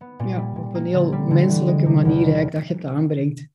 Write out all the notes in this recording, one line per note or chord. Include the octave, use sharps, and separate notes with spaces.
B3
A#2
G3
A#2
A#3
D3
G3
D3
E3
G#3
C3
E2
D#3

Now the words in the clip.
Ja, op een heel menselijke manier eigenlijk dat je het aanbrengt.